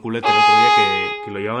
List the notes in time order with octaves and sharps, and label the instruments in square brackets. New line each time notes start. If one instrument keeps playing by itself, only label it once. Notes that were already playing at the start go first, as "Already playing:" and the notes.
[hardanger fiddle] G#4